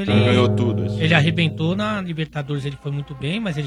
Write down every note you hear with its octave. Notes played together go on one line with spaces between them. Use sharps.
G#2 B2